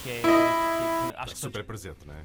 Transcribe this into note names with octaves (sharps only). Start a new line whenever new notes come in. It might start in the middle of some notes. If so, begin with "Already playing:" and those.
E4 D#5